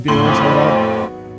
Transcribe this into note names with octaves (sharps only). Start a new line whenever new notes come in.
A2 C6 F#7
F2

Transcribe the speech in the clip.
pie, vamos a orar.